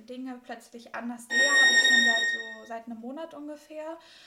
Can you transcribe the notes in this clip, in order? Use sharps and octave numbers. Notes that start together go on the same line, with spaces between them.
A#6